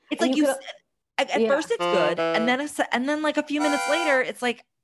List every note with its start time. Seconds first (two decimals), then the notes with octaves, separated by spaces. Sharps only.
1.80 F3
2.18 E3
3.60 B4 F5 G5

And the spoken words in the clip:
It's And like you you, at, at Yeah. first it's good, and then a, and then like a few minutes later, it's like,